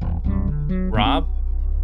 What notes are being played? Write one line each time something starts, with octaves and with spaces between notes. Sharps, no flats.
D#1 E2
B1 F#2 G3
D3
F#3
A2 A#3
C#4